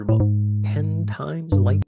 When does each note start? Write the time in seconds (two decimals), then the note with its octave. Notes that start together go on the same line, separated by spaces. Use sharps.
0.09 A2
0.20 G#2
1.52 G2